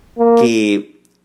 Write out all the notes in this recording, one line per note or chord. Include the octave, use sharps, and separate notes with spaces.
A#3